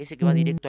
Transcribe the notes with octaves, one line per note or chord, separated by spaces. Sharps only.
F3
E3